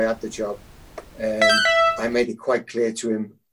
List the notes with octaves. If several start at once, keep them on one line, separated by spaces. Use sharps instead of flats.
E5
G6
F#6
E5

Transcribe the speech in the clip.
I had the job. Um, I made it quite clear to him